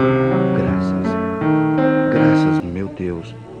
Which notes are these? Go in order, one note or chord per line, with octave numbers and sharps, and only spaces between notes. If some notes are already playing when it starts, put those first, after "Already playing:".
Already playing: C#2 C3
F#3
F#2
A3
D#3
C4
D#3